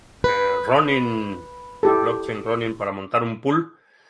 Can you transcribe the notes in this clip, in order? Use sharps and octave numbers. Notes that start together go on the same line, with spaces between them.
B4
E4 G4 A4